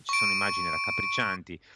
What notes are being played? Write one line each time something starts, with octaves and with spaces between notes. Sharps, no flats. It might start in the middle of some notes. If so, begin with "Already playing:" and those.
C#6 D7